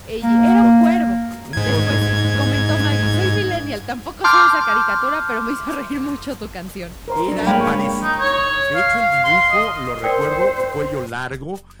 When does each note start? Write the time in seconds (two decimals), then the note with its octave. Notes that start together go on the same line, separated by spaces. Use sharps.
0.22 A#3
1.53 G#2 G#6
4.24 A5 C6 D6 F6 G6
7.08 A#4 C5 C6
7.28 F#3 D4 A4 A#4
7.46 G#3 A#3 C#5 F5 G5 B5
7.61 C#6
8.03 D#4
8.20 C#5
8.75 F5
9.00 F5
9.24 C6
9.52 D#5
10.03 A#4 C5 D5 G5